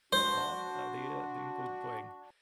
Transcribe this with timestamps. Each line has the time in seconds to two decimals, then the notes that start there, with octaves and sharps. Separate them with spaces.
0.13 D4 F#4 C5